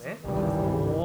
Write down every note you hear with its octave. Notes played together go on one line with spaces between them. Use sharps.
G#1 C#2 G2 C3 D#3 E3 G3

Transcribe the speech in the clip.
そうそうそうそうお